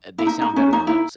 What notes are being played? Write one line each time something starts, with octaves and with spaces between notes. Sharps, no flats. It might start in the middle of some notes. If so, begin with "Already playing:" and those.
E4
D#4
D#4
C#4
D#4
E4